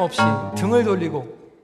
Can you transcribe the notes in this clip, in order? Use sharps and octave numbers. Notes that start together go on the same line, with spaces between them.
A2 D5 G5 A#5 C#6 F6
G#2
G2
G#2